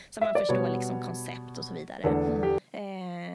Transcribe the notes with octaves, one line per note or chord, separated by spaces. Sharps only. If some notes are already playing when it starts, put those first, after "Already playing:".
E5
D5
B2 G3 B3 C#5
E2 D3 A3 D4 A4
G4